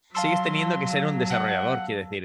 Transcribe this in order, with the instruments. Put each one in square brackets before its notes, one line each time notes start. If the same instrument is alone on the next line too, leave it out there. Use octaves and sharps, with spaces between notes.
[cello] F#3 [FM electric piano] F5 A5 E6 [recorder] C6
[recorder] F#5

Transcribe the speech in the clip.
Sigues teniendo que ser un desarrollador, quiere decir.